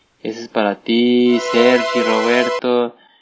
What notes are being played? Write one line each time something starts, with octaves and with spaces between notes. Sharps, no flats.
B4 E5 C6